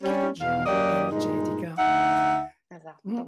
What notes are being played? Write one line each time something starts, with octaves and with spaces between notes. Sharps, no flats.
G3 C#4
E2 B2 F5
F#2 F#3 A#3 G4 D5 D#5
G2 A#2 G#3 D#4
D2 D#4 E5 F#5